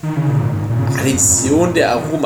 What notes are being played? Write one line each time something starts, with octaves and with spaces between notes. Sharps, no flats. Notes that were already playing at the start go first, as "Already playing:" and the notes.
D#3
C#3
A#2
G#2
G#2
A#2
C#3
A#2
G#2
F2
F2
A#2
G#2
A#2
C#3
F3
D#3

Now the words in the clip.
Addition der Aromen.